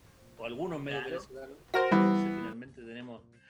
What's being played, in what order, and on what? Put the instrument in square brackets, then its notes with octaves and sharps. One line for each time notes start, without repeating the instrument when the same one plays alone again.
[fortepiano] F#4 A#4 [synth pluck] C5 A#6
[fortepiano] E3 B3 [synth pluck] G3